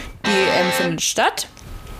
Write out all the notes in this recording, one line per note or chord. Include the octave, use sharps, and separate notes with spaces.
C4 A4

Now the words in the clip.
die EM findet statt.